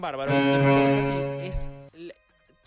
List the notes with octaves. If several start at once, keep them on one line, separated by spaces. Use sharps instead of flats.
C#3
C#3